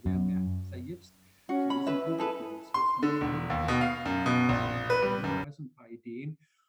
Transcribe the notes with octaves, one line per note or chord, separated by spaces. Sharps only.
F#2
C#4 F#4
B5
B4 E5
E4
G#4 A4 B4
C6
D3
E1
D#2
B2
F5
F#2
B2
A#1
B4
G3
F#2